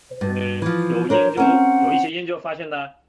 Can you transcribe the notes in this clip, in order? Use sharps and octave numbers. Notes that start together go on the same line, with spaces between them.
G2
E3 F3
D4 A#4 C5 C#5
C4 C#4 A#4 F#5